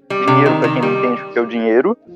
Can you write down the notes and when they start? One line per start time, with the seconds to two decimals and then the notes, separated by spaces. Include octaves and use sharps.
0.10 G3
0.28 C3
0.46 D#3
0.64 D#3
0.83 G3